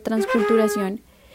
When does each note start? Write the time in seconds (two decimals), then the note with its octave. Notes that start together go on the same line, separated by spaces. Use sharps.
0.16 G4
0.27 C5
0.37 G#4